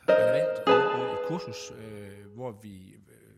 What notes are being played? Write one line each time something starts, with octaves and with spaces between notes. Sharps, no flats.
A#4 C5 D#5
G#4 B4 A5